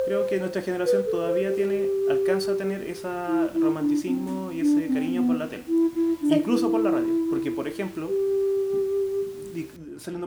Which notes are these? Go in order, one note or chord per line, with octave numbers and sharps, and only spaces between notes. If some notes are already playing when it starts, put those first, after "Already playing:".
Already playing: C5
B4
A4
C5
G4
E4
E4
D4
C4
D4
C4
B3
E4
E4
D4
E4
G4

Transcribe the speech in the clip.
creo que nuestra generación todavía tiene, alcanza a tener ese romanticismo y ese cariño por la tele. Sí. Incluso por la radio. Porque, por ejemplo, saliendo